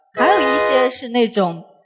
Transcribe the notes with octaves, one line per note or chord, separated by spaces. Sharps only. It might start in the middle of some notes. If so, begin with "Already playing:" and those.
F4 G#4 B4 D#5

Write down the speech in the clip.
还有一些是那种